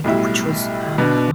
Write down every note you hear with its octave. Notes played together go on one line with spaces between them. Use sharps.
B1 A2 G3 E4
B2 B3 D4